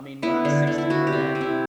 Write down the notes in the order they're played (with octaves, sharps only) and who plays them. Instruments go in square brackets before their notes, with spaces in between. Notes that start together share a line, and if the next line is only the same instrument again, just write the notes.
[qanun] B3 E4
D3
D3
E4
B3 F#4
G4
C3
C3
E4